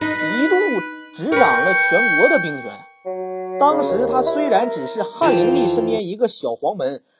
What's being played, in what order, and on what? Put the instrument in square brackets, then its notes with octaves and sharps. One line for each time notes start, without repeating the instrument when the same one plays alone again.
[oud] D#4 [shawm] B4
[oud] A#4 B4 [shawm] G5 [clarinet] C#6
[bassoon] F#3
C#3
D#2
E4
A#4
[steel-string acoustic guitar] F2 E3 F4 G5 A5